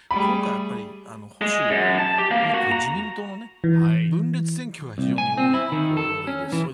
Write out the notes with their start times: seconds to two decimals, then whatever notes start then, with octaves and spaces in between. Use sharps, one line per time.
0.11 G3 A3 G#4 B5
1.42 G#3
1.70 F#2
1.99 A5
2.18 G4
2.31 A#3
2.54 F#4
2.72 A#5
3.64 E3
4.98 C2
5.18 G#5
5.38 C4
5.54 E4
5.72 D#3
5.97 A4
6.27 C#4
6.52 E3